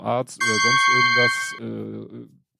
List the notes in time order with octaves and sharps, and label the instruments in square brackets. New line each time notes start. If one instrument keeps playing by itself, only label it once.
[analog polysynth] C#6 G6 C7